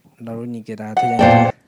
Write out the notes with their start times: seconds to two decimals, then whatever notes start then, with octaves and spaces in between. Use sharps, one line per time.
0.97 F#5
1.19 A#2 B3 A4 C5 D5 G5